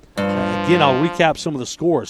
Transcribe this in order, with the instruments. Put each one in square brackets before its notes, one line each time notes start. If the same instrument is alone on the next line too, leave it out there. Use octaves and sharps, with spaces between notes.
[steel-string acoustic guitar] G2 [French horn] F3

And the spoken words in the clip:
Uh, again, I'll recap some of the scores.